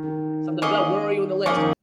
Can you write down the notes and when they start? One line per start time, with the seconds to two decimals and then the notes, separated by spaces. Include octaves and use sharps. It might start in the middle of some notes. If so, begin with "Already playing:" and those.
Already playing: D#3
0.62 A#3 C#4 G#4 D#5
1.46 F3 A#3 C#4 G#4 D#5
1.57 D#3